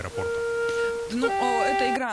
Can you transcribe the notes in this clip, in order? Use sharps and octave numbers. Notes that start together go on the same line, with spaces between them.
A#4
A#4
G4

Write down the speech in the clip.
аэропорта. Ну, эта игра,